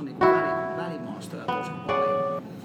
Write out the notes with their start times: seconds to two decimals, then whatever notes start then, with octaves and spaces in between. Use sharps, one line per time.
0.21 E4 F#4
1.48 B3
1.89 G#4 C#5 D5 F#5